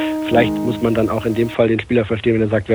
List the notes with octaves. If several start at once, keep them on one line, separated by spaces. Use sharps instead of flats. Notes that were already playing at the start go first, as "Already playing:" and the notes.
Already playing: D#4
D#3 G#3